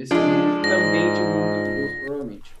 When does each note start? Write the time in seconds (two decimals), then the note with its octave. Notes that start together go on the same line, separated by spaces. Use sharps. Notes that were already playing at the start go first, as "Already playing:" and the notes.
0.11 F3 G#3 D4
0.64 G#2 A#6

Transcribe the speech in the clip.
Esse jogo também de muitos gols, provavelmente.